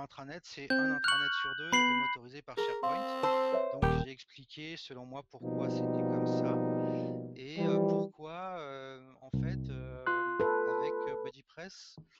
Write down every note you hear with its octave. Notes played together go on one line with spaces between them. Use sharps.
C4 G6
C#6 F6 F#6 F#7
B3 B5 C7 F#7
G#4 A#4 A#5
C4 F5 C6
C5 A5 E6
B4 C#5 E5
D#1 G4 A#4 G5 G6
B2 F3 G3 A#3 D#4
E3 F3 G3
C2
F4 C6 F#6
A4 B4